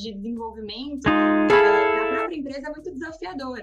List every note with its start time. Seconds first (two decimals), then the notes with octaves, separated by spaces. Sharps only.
1.06 G#3 D#4 F4
1.50 E4 G#4 A4 F5 B5